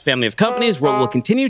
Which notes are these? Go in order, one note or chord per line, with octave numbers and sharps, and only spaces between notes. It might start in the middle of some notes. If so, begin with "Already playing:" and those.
B3
G#3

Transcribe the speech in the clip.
family of companies, where we'll continue